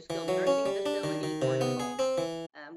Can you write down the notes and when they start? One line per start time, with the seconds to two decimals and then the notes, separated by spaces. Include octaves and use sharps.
0.10 E3
0.28 F#3
0.47 C#4
0.66 G3
0.86 D4
1.04 D#3
1.23 D#3
1.42 C3
1.61 B3
1.80 G#4
1.99 C4
2.18 E3